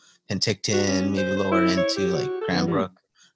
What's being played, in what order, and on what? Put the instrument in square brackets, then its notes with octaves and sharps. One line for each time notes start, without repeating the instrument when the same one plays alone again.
[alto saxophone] F#4
C#4
C5
C5
E4
C#5
G4
F#4
A4
B3
G3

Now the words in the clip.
Penticton, maybe lower into like Cranbrook.